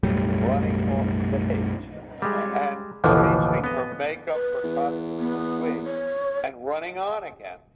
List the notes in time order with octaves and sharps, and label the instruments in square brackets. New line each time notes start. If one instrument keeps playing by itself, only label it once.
[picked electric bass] B1 F#2 A2 G3
[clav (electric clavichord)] G3 G#3
A1 D#2 B2 D3 E3 F3
B3 D#5
[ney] B4
[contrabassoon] E2
[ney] B3
C#5